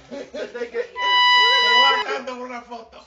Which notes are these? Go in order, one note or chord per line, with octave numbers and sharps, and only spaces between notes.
B5